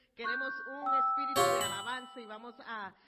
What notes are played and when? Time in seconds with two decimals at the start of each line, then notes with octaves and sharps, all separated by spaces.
0.24 C#6 F#6 G6
0.82 G5 E6
1.36 F4 G4 C#5
1.61 B5